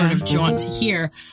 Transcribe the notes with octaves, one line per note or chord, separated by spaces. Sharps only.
G2
D3
E3
A#3
A#2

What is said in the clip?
sort of jaunt to here